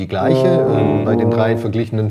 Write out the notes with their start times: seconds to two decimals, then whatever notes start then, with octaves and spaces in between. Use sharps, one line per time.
0.22 C3
0.64 D2
1.05 A#2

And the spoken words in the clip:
die gleiche ähm, mhm. bei den drei verglichenen